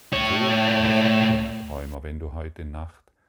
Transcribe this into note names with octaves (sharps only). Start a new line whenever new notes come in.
A2 C#5